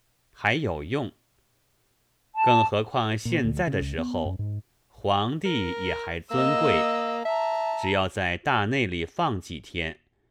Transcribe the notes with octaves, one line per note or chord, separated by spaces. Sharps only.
A5
A#2
D2
C#3
C#2
B3
F#2
G#2
A#4
A#3 D#5 E6
E5 A5 A#5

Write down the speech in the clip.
还有用。更何况现在的时候，皇帝也还尊贵，只要在大内里放几天，